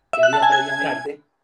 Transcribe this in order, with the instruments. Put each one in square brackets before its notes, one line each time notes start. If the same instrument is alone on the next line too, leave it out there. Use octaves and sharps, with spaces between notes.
[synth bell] E5
F#6
A5
G#5
G#6